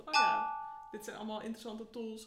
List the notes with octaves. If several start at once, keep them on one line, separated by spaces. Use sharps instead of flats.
G#5 A5 D6 F#6